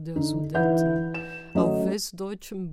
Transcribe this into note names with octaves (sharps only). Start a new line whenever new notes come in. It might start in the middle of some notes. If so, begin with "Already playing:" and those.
D3 D#4
E3 B4 E5 F#5 G6
E7
F#3 A3 C#4 D#5